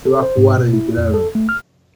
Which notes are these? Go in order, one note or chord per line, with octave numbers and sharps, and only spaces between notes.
A4
C5
G#2
B2
E4
F2
A4
A3
F6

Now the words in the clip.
si va a jugar de titular o no.